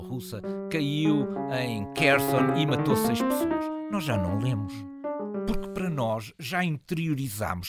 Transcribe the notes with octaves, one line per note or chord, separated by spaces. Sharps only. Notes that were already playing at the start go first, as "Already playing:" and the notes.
Already playing: F#3
G3
G#3
G3
C#3
C#3
C#3
C#3
C3
C#3
D3
D#3
A3
A#3
C4
D4
E4
D#4
D4
C#4
D4
G#3
G3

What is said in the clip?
Russa caiu em Kherson e matou seis pessoas. Nós já não lemos. Porque para nós já interiorizamos